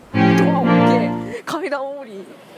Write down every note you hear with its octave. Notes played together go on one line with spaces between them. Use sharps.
A2 F3 C#4 G4
A#2 F3 A#3 D4